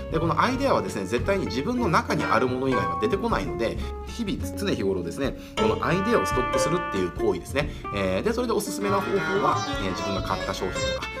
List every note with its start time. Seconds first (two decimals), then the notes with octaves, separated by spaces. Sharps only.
0.14 G2 D#3
2.19 A#3 E4 G4 A#4
2.72 B4 G5 C#6
5.58 G#3 A4 A#4
5.83 D4
6.54 C5
8.81 F#3
8.97 A2
9.16 D#3
9.35 D3
9.55 G4
9.66 C#4
9.80 G#2
9.98 E4
10.29 F#3
10.40 C#5
10.56 C#3
10.75 C5